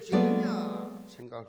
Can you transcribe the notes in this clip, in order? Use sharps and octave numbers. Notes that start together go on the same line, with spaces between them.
F#3 G#3 A#3 B3 A4 D5